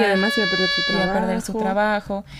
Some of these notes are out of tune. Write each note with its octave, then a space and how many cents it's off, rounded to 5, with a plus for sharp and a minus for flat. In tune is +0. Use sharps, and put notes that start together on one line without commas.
C#5 +35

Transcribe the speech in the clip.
Y además iba a perder su trabajo. Iba a perder su trabajo.